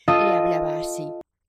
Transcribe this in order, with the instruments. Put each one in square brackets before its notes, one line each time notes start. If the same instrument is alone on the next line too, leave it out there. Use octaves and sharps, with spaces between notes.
[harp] F4 A4 D#5